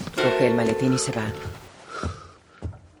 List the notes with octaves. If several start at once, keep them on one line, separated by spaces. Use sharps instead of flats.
A3 F#4 A#4 C5